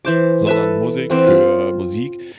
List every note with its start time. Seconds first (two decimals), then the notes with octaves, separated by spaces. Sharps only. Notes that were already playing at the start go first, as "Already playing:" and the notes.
0.05 E3 C5 D6
0.47 A4 B4 E5
1.10 E3 C4 F#5
1.27 F4